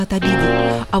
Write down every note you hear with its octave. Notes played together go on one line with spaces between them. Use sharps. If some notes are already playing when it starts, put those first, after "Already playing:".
F#2 A#2 C4